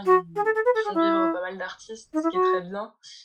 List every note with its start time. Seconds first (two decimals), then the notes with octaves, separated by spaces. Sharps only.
0.05 F#4
0.35 G#4
0.45 A4
0.55 A4
0.65 B4
0.74 A4
0.84 G#4
0.94 E4
2.13 D#4
2.22 E4
2.32 F#4